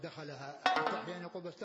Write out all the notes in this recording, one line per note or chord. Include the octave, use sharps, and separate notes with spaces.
F#4
D#3
A3